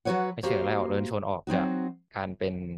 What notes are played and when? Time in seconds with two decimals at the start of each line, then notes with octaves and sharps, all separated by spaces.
0.05 F#3 F#4 A#4 B4 C#5 F#5
0.43 A#3 F#4 G4 C5 F5
1.47 F#3 C4 D#4 F#4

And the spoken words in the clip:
ไม่เชิงไล่ออกเดินชนออกจากการเป็น